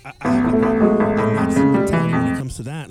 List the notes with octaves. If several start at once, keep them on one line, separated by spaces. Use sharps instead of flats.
A1 B3
A2
A3
A1
F#3 G#3
A1
A2
F2
C#3
G3
E3
F2